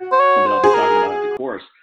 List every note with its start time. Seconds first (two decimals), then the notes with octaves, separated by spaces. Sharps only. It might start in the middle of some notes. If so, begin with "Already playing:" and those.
Already playing: F#4
0.12 C5
0.20 C#5
0.47 C5
0.64 G#4
0.74 A#4